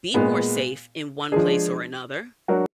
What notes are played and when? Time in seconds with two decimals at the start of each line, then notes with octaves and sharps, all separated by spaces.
0.14 A#2 G#3 B3
1.32 F3 G#3 D4 G#4
2.48 F#3 D4 F#4 A#4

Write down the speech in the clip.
be more safe in one place or another.